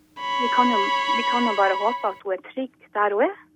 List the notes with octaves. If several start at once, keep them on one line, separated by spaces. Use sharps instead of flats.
C#5 B5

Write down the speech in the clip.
vi kan, jo, vi kan, jo, bare håpe at hun er trygg der hun er.